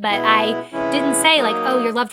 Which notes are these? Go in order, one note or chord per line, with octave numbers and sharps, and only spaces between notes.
B2 G#3 B3 E4
C3 E3 G#3 C#4 E4
F#3 A#3 D#4